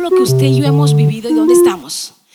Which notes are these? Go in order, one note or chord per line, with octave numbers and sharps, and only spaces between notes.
F#4
C3
D3
D#4
F4